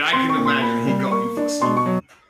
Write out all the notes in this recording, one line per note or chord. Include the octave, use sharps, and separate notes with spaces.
C4 C6
C#6
A#2
C6
A#2 B5
G3
A#3 C#6
D4
B2 C6
C#6
F#3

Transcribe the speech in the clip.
I can imagine he got you for something,